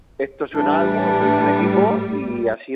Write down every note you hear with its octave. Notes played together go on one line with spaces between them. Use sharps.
A2 E3 G3 D4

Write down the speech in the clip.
esto suena algo, esto es un equipo y así